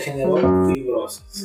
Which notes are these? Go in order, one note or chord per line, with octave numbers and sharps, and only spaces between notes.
F#3
F#2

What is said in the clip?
generó fibrosis.